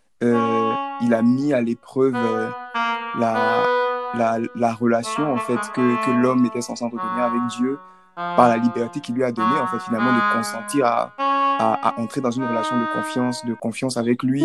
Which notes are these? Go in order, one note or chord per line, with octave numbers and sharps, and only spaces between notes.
C#4
B3
A#3
B3
A3
A#3
A3
G#3
A3
F#3
F3
F#3
G#3
C#4
D#4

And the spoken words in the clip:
il a mis à l'épreuve euh, la, la, la relation, en fait, que, que l'homme était censé entretenir avec Dieu par la liberté qu'il lui a donnée, en fait, finalement, de consentir à, à, à entrer dans une relation de confiance, de confiance avec lui.